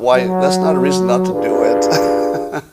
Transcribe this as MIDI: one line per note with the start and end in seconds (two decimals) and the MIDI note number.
0.14 1.31 54
1.32 2.53 62
1.32 2.53 65
1.32 2.53 67
1.32 2.53 68
1.32 2.53 71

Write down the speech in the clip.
why, that's not a reason not to do it.